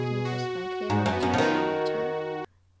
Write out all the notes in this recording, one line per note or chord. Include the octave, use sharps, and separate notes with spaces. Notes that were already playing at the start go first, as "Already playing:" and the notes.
Already playing: B2 G#4
F#4
G#2
F#2
B3
F#2 C#4
D#3 F3 D#4
F4
F#4